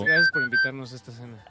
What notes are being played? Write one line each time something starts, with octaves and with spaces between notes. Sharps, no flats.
A6
G6
F#6
G6